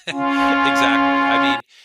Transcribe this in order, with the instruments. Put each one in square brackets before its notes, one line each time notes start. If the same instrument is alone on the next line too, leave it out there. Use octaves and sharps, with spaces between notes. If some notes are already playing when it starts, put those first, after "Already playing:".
[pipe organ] C#4 F4